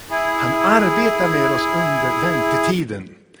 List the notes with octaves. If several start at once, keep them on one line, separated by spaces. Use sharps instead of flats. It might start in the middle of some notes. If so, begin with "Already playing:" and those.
E4 G#4